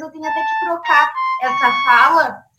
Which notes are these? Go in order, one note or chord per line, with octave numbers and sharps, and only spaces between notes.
A5
A#5
C6
C#6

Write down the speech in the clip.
eu tenha até que trocar essa fala,